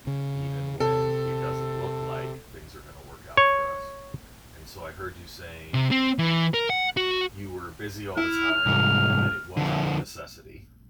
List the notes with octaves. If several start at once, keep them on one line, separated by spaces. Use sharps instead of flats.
C#3
C3 A4
C#5
C3
C4
E3
A#4
F#5
F#4
E4 F6
C2 G#2
D3 F3